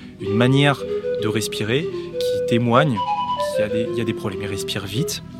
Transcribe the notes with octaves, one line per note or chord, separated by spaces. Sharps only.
F4
G4
B4
G#4
B4
G#4
G4
F4
B4
C5
B5
G#5
B5
B5
D5
C5
B4
F4
G4
G#4